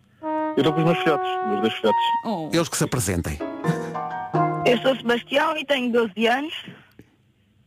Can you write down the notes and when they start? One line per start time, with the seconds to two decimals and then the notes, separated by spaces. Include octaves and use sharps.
0.23 D#4
0.57 F#4
1.87 A#5
3.40 C#4 D#4 E4 G#4 C#5 E5
3.64 E3 F#3 A#3 C6 A6
3.94 D#5 F#5 G5 A5 C6 D6
4.11 F#5 A#5 G6
4.34 D#3 F4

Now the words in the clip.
Eu estou com os meus filhotes, meus dois filhotes. Oh. Eles que se apresentem. Eu sou Sebastião e tenho 12 anos.